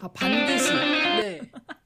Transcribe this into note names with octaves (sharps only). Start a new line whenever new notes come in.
C4
D4
F4
C4
D4
C4
D4
D#4
F4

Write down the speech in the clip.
아, 반드시. 네.